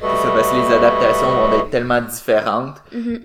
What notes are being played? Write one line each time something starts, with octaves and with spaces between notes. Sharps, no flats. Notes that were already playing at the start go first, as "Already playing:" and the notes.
G3 A3 F#4 A4 B4 D#5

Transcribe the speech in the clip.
C'est ça, parce que les adaptations vont être tellement différentes Mhm.